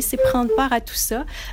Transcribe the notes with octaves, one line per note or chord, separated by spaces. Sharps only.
C5
A4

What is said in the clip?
C'est prendre part à tout ça.